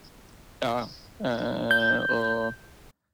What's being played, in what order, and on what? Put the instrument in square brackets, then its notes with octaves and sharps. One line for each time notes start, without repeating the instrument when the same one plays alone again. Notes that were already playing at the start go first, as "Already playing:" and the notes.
[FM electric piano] G6